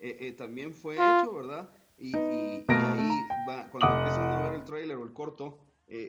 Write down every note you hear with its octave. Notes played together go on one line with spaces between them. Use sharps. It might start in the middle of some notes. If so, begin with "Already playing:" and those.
F4
B3 D#4
B2 A3 A#3 A#4 A#6 D7
A3
A#5
G5
F1 F#5 D6 D#6 F#7